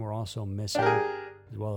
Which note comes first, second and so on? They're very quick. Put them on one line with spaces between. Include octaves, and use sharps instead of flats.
D4 G4 A#4 G#4